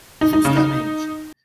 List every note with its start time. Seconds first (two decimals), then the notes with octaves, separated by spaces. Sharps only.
0.21 D#4
0.33 D#4
0.45 C#3
0.57 D#4